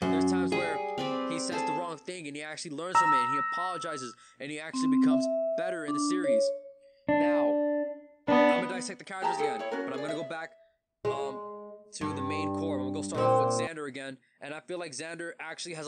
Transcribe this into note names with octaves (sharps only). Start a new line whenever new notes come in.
F#2
G3 G#4
C4 B4 D5
G#4 A4 A5
A#5 E6
C4
E5
D4
C#5
D4
B3 D4
G4 G#4 A5 A#5
G#4 A4 G5
E4 C#5
C#4 F#4 A#4
G#4 D5
E5
G#3
G2
A#2 C4